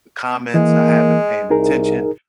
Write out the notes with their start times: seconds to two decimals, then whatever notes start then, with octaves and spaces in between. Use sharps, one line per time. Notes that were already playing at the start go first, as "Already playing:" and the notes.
0.54 E3 G#3 A#3
1.50 C2 D#4 G#4 A#4